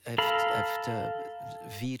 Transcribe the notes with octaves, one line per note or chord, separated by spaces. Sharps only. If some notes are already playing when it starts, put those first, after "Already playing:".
A4 F5 A#5 B5